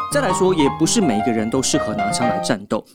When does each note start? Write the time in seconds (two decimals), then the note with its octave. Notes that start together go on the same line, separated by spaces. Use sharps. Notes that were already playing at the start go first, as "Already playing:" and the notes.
Already playing: C6 D#6
0.12 D#2
0.29 G3 A#5 C#6
0.48 D#2
0.59 A#5
0.66 D#2 G#5 C6
0.84 G3
1.02 C2 F5
1.11 G5
1.20 C2 F5
1.38 C2
1.56 C2
1.74 C2 D#5
1.92 F3
1.98 F5
2.10 F3
2.22 D#5 G5
2.28 F3